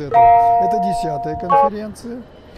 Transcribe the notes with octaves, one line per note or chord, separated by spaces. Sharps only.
A#4 F5 A#5
A#4 C#5 G#5 C#6